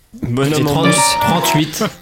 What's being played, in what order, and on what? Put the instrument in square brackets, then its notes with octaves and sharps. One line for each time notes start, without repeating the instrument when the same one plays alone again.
[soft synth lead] F3 [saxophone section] C#4 D5
[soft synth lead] A#5
[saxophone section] D4
B2 F#3 E4